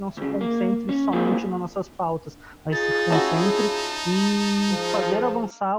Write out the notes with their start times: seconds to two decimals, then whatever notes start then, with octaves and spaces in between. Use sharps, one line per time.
0.17 D2 C#3
0.41 A#3
0.89 C#4
1.12 C#2 A#3 C4 F4 G#4
2.72 D#4 F4 G#4 A6
3.10 C#4 E4 F#4 A5
4.70 F3 F4 G#4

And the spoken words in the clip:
não se concentre somente nas nossas pautas, mas se concentre em fazer avançar